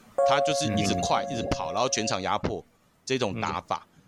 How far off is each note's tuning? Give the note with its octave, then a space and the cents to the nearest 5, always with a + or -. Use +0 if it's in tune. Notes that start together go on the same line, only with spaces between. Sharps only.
C#5 -5 F5 +0